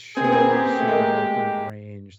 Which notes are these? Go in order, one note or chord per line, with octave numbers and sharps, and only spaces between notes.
C4 G#4
B3
A#3 C4
G4
A3
G#3 A#3